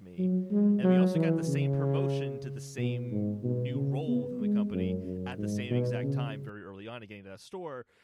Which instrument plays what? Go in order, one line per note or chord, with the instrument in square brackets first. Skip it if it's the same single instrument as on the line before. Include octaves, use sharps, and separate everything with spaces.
[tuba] F#3
G#3
F#3
E3
C#3
B2
G#2
B2
C#3
B3
G#3
F#2
F#2
G#2
B2
C#3